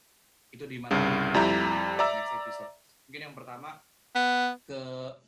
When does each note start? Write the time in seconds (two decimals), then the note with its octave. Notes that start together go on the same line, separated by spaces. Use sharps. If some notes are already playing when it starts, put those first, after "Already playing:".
0.91 C2 G2 C#3
1.34 F2 G3 E4 E5 A#5 G6
1.99 D5 E5 A#5 E6
4.15 B3